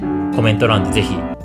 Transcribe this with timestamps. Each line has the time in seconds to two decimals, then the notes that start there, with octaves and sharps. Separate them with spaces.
0.02 F#2 D3 F#3 D4
0.73 C2 C3 G3 B3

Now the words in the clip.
コメント欄でぜひ